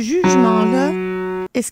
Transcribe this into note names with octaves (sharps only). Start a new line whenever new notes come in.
F#3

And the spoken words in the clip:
jugement-là, est-ce